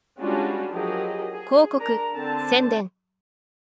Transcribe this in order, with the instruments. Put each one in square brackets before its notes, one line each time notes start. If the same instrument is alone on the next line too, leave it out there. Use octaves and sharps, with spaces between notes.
[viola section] G3 G#3 C#4 D4 F4 F#4
F3 F#3 G4 G#4 A#4 D#5
G#4
D4 A#4 A#5
D3 C4 A5